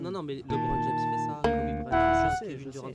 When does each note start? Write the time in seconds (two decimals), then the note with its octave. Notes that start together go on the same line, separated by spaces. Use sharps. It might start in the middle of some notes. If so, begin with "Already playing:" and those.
0.50 A#2 D#3 A5
1.44 D2 A#3
1.92 D#1 E4 F#5